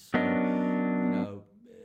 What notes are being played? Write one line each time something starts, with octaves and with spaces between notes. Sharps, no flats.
F#3 B3 C#4 D4 A#4 D#5